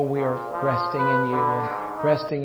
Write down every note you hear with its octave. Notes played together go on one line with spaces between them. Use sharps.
A#2
F3
B4
D3
G#2
D#4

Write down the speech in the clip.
we are resting in you and resting